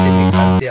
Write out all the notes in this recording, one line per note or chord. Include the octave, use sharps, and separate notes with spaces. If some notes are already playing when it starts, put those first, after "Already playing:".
Already playing: F#2
F#2